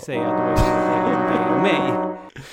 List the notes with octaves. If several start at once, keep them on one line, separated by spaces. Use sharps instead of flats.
G2 F#3 D#4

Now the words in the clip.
säga då en hel del om dig och mig.